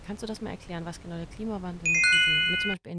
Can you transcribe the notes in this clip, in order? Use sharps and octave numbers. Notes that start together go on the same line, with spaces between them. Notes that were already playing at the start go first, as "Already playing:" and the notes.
D#7
C7
F#6
F#7